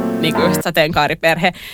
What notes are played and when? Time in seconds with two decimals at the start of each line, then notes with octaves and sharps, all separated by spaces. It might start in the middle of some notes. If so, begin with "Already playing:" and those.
Already playing: A#2 F#3 A3 C4
0.35 F#2 D#3 A#3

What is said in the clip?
niin kuin just sateenkaariperhe,